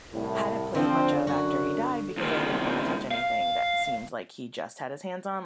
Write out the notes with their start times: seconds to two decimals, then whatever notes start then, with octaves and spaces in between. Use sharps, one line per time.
0.13 C2 A2
0.75 D3 F3 C4
1.27 F#2 F#4
2.17 C#2 D#3
3.11 F5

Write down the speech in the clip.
hadn't played much of after he died because I didn't want to touch anything that seemed like he just had his hands on.